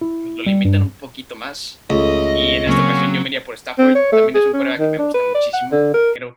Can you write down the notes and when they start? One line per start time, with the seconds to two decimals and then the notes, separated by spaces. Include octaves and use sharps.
0.01 E4
0.46 G3
0.65 G2
1.90 C#2 A3 D#5
2.67 C#3 F#3 A#3 C4 C#4
3.79 C4
3.95 C#5
4.12 A3
4.35 G#4
4.53 C#4
4.79 D#3
4.98 D4
5.14 B4
5.34 D5
5.53 F#5
5.72 D3
5.94 A#4